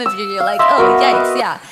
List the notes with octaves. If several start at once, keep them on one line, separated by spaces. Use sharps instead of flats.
E6
F5
D#5 E5 B5 C6
B3 F#4 A#4
B4 D#5